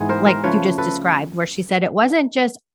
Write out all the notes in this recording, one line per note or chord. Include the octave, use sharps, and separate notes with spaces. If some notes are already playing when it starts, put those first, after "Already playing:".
Already playing: G#2 E3 G#3 B3 G#4
A#4 C5
A#4 C5
C#3 F3 A3 B4 C#5
A4 B4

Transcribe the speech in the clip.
like you just described, where she said it wasn't just